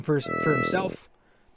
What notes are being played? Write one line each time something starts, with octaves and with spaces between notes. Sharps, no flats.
E1 E5